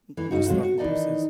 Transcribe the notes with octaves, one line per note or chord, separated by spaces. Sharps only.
E3 A3
G2 D#4 F#4
F#3 G#3 A3 C4 F4 F#4
F#4
D#3 E3 D#4 D5 D#5 A5